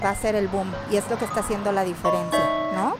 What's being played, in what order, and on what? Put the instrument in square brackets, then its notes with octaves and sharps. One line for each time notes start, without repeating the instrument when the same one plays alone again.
[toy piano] F#5
C#5
D#6
D#5 B5 C#6
[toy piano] D#4 C#5 D5 [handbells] E5 C#6